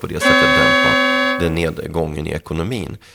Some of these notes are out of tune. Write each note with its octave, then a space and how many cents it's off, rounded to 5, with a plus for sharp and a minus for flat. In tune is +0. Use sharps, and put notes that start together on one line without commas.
C4 -30 C#5 +20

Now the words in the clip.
på det sättet dämpa den nedgången i ekonomin.